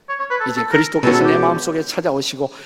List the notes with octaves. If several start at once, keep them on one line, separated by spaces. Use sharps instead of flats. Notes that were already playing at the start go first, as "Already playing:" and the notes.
C#5
C#5
B4
A4
A4
A#4
B2 G#3 C#4 F#4 A4
A4
G4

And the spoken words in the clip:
이제 그리스도께서 내 마음속에 찾아오시고